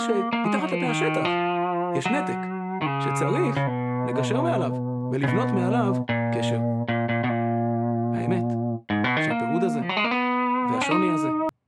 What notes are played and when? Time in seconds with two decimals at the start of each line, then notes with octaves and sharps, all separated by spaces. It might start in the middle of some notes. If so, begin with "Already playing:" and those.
Already playing: A#3
0.33 A#3
0.45 G#3
0.58 F#3
0.71 F3
0.85 D#3
1.25 F3
2.06 F#3
2.82 D#3
2.86 C#3
3.56 C#3
3.67 B2
5.23 C#3
5.28 B2
6.09 A#2
6.88 A#2
7.09 A#2
7.24 B2
7.29 A#2
8.90 G#2
9.04 B2
9.17 D#3
9.31 A#3
9.82 F3
9.89 F#3
9.97 G#3
10.04 A#3
10.11 B3
10.81 C#4
10.91 D#4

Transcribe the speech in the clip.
שמתחת לפני השטח יש נתק, שצריך לגשר מעליו ולבנות מעליו קשר. האמת, שהפירוד הזה והשוני הזה